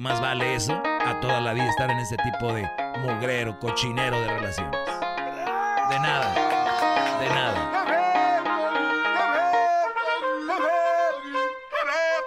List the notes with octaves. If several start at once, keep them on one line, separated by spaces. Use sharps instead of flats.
A#3 F4
D#3 D#4
A#3 C#4
D#4
D#3 G#4
A#3 G#5
D#3 G#5
A#5
G#5
G#3 A#5
C#3 G#5
F5
F3 G#3
G#5
C#3 F5
A#4
F3 G#3 G#4
F4
C#3
F3 A#3
D#3 G#4
A#4
G#3 A#4
D#5
C#5
C#3 G#4
C#5
F3 G#3
F4
C#3
A#3
C#3
F3 A#3
D#3 F4
F4
A#3 F4
D#4
C#3
F3 A#3
C#4
C#3 D#4
F3 G#3
C#3 D#4
G#3 D#4
D#3 C#4
A#4
G#3 D#5
F5
C#3 C#5
A#4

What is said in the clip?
más vale eso a toda la vida estar en ese tipo de mugrero, cochinero de relaciones. De nada, de nada.